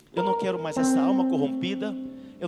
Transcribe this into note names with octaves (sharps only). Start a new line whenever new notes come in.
A#4
C4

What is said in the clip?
Eu não quero mais essa alma corrompida, eu